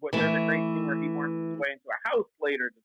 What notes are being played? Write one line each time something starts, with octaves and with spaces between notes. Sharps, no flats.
E3 A3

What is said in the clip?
way There's a great scene where he worms his way into a house later to